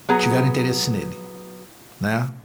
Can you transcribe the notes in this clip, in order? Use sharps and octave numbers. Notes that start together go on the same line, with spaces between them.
F#3 B3 G#4 A#5